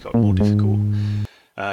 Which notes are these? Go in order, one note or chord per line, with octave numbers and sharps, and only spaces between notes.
A#2
G#2
F#2
G#2